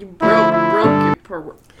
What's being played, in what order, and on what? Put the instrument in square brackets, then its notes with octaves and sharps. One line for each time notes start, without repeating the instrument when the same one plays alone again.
[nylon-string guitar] D3 F3 A3 [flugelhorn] E4
[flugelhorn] E4
[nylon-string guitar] G2 D3 G3 D4 [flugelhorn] A4